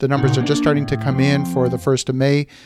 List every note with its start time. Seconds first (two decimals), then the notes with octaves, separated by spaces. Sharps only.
0.16 A#2 C#3 D#4 F#4
0.41 A#3 D4 C#5 D5
0.75 A2
1.10 F2 C4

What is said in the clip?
the numbers are just starting to come in for the 1st of May.